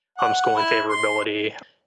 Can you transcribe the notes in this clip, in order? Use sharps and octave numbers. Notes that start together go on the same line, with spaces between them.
F#5
E4
C6